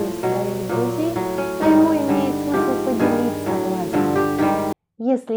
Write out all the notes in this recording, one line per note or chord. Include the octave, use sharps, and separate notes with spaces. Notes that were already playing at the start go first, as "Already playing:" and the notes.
Already playing: A2 F3
B2 F#3
A#2 F#3
A2 F#3
C#4
G#2 D#3 G3 D#4
G2 D3 G3
G#2 F3 G4
G2 D#3 G3 G#4
A2 F#3
G2 D3 F3
G4
G#2 D#3 G3 G4